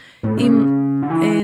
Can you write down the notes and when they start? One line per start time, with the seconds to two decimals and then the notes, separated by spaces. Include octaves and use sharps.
0.23 A2
0.37 C#3
1.02 D3
1.10 E3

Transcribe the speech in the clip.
אם אה,